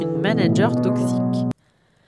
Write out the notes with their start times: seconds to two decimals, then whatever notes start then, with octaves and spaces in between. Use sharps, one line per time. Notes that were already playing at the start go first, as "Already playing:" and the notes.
Already playing: D3 E3
0.15 C#3
0.28 B2
0.39 A2
0.52 B2
0.64 B2
0.77 B2
0.89 G#3
1.01 F#3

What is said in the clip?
une manager toxique.